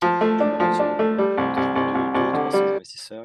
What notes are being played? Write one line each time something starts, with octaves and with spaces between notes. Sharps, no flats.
F3
A3
D4
F3
D4
A3
G3
C2
C2
C2
C2
C2
D3
G3